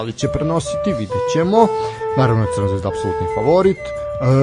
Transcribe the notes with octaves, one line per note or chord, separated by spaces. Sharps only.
D5
D5
B4
A4
A4
B4
A4
D5